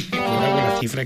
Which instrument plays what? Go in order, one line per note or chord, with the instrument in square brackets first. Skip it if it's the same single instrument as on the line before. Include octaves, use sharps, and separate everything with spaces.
[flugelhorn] G3 [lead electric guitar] B3
[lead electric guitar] A#3
A3
A#3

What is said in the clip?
Cuidado con la cifra,